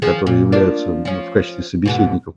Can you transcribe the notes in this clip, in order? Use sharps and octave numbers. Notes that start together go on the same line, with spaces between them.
D#3 F3 G#4
A#2
F3 A#3 D4
F3 C#4
D#2 G#2 B2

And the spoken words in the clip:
которые являются в качестве собеседников,